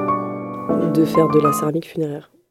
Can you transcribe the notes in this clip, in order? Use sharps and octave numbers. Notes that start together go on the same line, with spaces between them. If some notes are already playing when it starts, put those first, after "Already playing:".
Already playing: B2 G3 B3 D4 D6
C#6
E3 A3 D4
C6
D6
D#6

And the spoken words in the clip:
de faire de la céramique funéraire.